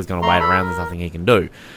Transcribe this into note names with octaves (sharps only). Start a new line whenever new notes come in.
A3 A#5 C6
A4 B5
A#4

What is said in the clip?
He's going to wait around. There's nothing he can do.